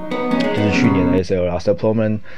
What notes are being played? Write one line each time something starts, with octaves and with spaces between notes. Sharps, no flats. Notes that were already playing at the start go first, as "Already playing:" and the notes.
Already playing: F#3 D#4
B3
F#3 C#4 D#4
G#3
B3
C#3 F#3 C#4
B2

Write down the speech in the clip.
就是去年的 SLR supplement